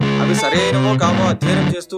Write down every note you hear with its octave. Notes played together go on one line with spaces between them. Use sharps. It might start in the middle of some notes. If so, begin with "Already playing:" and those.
C#2 G#3
A4
F2 B4
C3
G2 A#2
F#2 D3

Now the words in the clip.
అవి సరి అయినవో కావో అధ్యయనం చేస్తూ